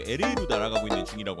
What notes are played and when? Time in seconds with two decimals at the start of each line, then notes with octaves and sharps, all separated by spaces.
0.23 C4 D4 D5
0.37 B4
0.52 G#4 B4
0.75 E5
0.90 E4 F#4 D#5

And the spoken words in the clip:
LA로 날아가고 있는 중이라고